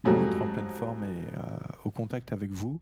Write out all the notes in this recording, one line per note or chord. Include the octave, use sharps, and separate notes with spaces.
F2 G#2 F#3 G3 A3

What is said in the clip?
Une autre en pleine forme est euh, au contact avec vous.